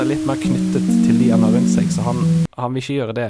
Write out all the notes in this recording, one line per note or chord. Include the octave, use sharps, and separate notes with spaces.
D#4
F#3
A#3
F#3
E3
E3